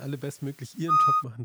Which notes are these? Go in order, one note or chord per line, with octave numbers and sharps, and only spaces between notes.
D#6